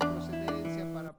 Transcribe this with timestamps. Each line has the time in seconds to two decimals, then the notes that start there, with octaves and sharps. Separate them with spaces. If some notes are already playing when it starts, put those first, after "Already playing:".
0.01 E2 D4 D5
0.33 E4
0.48 D4 D5
0.65 E3